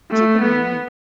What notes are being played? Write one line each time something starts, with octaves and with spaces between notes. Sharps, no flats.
A3
B3